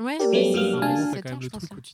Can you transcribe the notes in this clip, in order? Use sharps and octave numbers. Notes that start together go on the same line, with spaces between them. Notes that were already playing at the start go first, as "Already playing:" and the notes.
G4 A#4 D5
F#3 G3 A3 B3 C#4
G2 F#3 G3 A#3 F6
D4 F5 G#5 A5